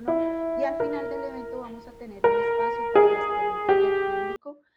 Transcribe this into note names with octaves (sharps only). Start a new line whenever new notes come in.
E4
A#4
A#4
G#4
G4